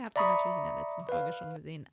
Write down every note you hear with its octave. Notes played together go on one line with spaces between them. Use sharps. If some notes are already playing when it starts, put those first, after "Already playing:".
D5 E5 A#5 B5 C#6 D#6
B4 F5